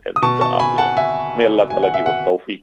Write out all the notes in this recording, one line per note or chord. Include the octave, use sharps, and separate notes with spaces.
D#6
B2 A5 C#6
A5 C#6
G#5 B5
F#5 A5
E5 G#5
G#5
F#5
E5
F#5